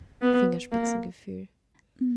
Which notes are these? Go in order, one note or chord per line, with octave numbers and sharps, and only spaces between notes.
B3
A#3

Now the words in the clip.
Fingerspitzengefühl.